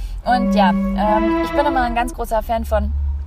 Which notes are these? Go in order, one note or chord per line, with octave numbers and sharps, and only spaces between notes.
G3 C#5
E3 E4